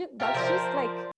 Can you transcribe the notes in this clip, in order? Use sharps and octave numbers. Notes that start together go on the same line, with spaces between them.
F4 G4 A#4 E5
F3 A#4 C5 D5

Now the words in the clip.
that's just like